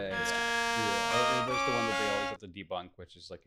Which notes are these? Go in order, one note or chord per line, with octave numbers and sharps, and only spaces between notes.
A#3 G#6
D#5
C#4 D6
F5